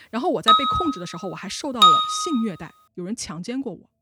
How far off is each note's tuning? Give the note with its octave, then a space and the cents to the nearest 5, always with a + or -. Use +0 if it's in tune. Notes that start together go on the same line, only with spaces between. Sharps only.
D#6 +35
D#6 +10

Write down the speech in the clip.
然后我在被控制的时候，我还受到了性虐待，有人强奸过我。